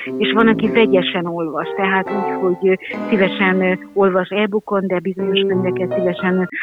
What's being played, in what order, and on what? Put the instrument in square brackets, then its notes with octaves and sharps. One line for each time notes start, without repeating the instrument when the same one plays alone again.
[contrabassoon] C3
A1
C3
[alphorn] G4 [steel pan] A#4
[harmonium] D3 A5 [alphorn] C4 [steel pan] F#4 E5
[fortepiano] G#3 B3 [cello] D4
[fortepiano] G3
B2
D#5
F6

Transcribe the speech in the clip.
és van, aki vegyesen olvas, tehát úgy, hogy szívesen olvas e-bookon, de bizonyos könyveket szívesen